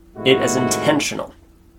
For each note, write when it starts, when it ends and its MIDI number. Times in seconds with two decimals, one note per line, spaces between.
0.16 1.01 45
0.16 1.01 48
0.16 1.01 51
0.16 1.01 56
0.16 1.01 64
0.16 1.01 66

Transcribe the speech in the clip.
it as intentional,